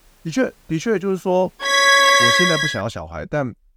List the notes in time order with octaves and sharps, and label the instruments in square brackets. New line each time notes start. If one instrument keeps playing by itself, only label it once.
[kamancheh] C#5 [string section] G#6 B6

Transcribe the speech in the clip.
的确，的确就是说，我现在不想要小孩，但